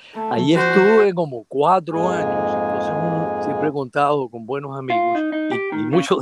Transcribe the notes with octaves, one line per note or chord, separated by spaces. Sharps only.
A3
F#4 C5
F2 G#2 G#3 A#3 G#4 G#5
F4
D#4
D#4
G4
D#3
C#3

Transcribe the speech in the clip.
Allí estuve como cuatro años, entonces un, siempre he contado con buenos amigos y, muchos